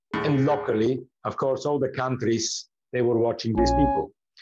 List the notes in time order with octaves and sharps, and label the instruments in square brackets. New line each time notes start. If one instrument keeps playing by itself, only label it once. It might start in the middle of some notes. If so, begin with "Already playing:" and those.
[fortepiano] D#2 A2 [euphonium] G#4
[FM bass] A#1 [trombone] C#4 [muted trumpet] G#5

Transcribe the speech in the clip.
And locally, of course, all the countries, they were watching these people.